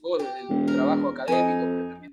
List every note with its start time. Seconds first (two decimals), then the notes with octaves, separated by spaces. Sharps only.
0.19 G4
0.49 E1
0.68 A#4
1.28 F2 D#4 G#5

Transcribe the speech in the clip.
vos desde tu trabajo académico, pero también